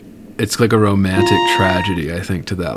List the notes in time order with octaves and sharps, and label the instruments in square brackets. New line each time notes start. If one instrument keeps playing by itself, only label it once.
[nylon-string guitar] F4 [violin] A#5